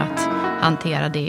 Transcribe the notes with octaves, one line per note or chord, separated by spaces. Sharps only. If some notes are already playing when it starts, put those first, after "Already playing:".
Already playing: F#2 D#4
C#3
E4
F#2
F#4
F#2